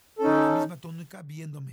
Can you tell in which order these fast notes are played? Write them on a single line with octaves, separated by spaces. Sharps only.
A4 C#4 D#4